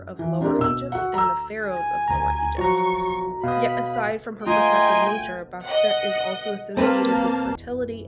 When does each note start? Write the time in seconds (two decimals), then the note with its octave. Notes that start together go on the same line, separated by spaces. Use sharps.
0.19 E3
0.41 C4 D4 E4 G4 A#4
0.59 B2 E6
0.92 F#4 F#5
1.14 A#5 E6
1.67 G#5
2.08 D2 A#5
2.58 F3 F#3 F#4 A#5 C#6
3.44 B2 F5 B5 D#6
4.47 A3 F4 D#5 G5 G#5 A#5 C6
5.65 D#5 F#5
6.77 A#3 C4 B4 A5